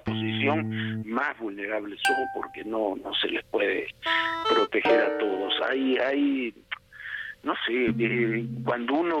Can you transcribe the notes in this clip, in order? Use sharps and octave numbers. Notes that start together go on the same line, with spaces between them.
A2
G5 G6
E4
A4
D#4 A4 A#4 D5 F#5
C3 A3 A#3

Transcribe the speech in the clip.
posición, más vulnerables son porque no no se les puede proteger a todos. Hay hay no sé, eh, cuando uno